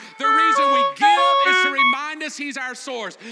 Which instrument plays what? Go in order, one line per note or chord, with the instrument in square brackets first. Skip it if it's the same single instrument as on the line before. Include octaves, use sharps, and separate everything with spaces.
[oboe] A4
C#5
G#5
C#5
F#4
C#6